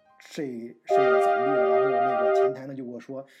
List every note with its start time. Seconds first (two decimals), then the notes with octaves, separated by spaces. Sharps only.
0.89 G4 D#5 F5